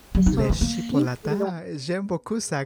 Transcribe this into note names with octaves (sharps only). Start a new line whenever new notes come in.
F#3
D#4
C#4
E3
A#3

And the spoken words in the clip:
Les chipolatas, j'aime beaucoup ça.